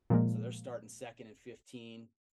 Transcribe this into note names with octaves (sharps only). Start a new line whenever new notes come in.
A#2 F3 G#3 A#3